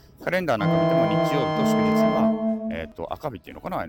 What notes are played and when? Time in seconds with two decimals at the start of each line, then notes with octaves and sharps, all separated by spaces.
0.59 D#3 E3 C6
1.55 A3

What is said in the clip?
カレンダーなんか見ても日曜日と祝日には、えっ、と、赤日っていうのかな？